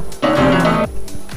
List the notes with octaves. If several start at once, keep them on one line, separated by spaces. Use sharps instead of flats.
D3 A3 D#4 C#5 D5 F#5
C#3 F3 G3 A3 C4
F#3
A3 B3 D#5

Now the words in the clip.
uh,